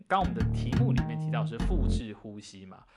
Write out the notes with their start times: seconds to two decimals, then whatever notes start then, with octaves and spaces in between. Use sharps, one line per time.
0.21 F3 G#3
0.40 D1
0.73 C3 A#3
0.98 D#3
1.60 F1 G#3